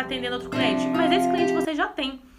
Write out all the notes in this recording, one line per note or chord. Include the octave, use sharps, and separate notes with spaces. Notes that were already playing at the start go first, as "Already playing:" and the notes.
Already playing: F2 C3 G3
C3 F3 C4 D4
F4
G4